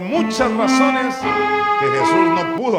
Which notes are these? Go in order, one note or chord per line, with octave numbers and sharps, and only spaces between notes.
A3
C4
G#4
E4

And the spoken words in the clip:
muchas razones, que Jesús no pudo